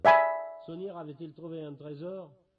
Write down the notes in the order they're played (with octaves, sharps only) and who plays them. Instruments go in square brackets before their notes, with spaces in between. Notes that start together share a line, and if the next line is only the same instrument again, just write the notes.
[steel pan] D5 E5 G#5 B5